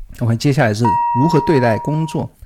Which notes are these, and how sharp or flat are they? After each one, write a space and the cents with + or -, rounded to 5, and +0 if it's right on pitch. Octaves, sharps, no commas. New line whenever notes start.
A#5 +30